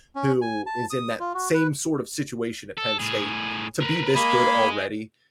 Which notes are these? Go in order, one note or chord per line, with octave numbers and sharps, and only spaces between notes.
C#4
G#5
A5
D#6
F4
F#4
B4
A4
A2 G#4
A#4 B4
A#3 D#5 G#5 B5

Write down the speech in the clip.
who is in that same sort of situation at Penn State to be this good already